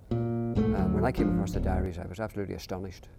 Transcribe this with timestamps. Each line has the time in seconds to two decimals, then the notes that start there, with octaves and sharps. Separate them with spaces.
0.11 A#2
0.55 B1 G#2 F#3 A3
0.76 D2 F#3
1.17 G1 G#2 F3 D4
1.53 D1